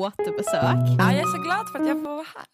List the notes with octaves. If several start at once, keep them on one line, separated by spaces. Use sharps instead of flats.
G#4
E5
B2
F#3
D#6
D#4